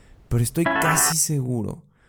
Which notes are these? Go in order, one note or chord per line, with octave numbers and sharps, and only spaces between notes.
C#4 E4
F#4 A4
G4 B4
F#4 A4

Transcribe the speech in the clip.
pero estoy casi seguro